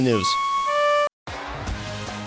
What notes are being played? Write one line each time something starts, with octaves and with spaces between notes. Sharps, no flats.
C#6
D5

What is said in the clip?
news.